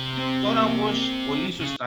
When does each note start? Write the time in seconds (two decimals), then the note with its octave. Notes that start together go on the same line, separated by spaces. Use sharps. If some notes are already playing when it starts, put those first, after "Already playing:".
Already playing: C3
0.16 C4
0.45 A#3
1.60 C#3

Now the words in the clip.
Τώρα, όπως πολύ σωστά